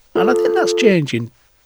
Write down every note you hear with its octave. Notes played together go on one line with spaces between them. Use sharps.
F4 A4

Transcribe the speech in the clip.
and I think that's changing,